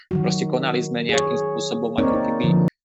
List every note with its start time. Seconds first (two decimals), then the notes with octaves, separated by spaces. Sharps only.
0.11 D#3 F#3 F#4
1.09 G#4 C#5
1.98 A#3 C4 D#4 A#4 C#5 D5
2.44 D3 F3